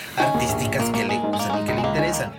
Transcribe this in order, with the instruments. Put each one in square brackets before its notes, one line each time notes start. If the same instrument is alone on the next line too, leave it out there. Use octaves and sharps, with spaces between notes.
[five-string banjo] C#4 [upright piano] D#4
[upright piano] D#2
A#1
A#1
[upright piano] A#2 [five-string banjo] A#3
[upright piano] A#2 [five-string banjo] A#3
[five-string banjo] G#3 [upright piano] A#3
[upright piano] G#2
[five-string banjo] G#3
[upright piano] G#2 [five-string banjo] A#3
[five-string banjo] C#4
[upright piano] G#2 [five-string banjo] D#4
[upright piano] C#2 [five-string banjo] D#4
[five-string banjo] G#3
[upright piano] C#2 [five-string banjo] A#3
[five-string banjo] C#4 [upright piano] D#4
[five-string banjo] A#3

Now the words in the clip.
artísticas que le gustan y que le interesan.